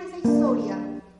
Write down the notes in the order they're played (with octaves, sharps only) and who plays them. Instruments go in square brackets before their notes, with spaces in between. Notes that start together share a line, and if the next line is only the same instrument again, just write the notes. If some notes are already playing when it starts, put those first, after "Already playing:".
[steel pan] A#3 D4